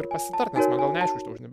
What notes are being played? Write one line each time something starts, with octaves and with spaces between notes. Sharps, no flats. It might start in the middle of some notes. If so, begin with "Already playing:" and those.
Already playing: F4 A#4 C#5
G#5
A5
D#4 F#4 A#4 C#5 G#5
G#5
A5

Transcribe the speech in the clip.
ir pasitart, nes man gal neaišku iš to uždavinį,